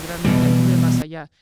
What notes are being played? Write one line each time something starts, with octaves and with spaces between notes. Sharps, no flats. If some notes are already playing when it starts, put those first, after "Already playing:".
B2 E3 G3